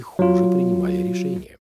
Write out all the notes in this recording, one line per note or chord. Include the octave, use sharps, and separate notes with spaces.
F#3 F4